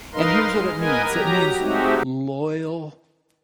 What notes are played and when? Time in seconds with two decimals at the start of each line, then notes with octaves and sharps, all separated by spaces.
0.13 D#4 A#4 B4 D#5 F5 C6
0.50 G#3
0.79 B3 A#4 B4 D#5 G#5
1.09 F#3 G4 A#5
1.59 G#3 A3 C4 D#4 F#4 G4